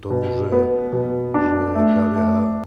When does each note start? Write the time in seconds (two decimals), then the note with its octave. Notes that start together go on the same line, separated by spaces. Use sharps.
0.10 B2
0.52 B3
0.93 B2
1.34 D4
1.75 A3
2.16 A3